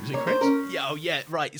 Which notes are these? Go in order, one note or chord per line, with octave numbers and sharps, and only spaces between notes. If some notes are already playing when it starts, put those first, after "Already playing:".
Already playing: A2
A#3 C#5
C5
C#4 A#4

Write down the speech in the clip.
Was it Chris? yeah, oh yeah, right.